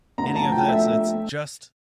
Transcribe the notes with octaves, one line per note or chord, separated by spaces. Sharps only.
D2 A#5
A5
F3
G5
A3 E5
A3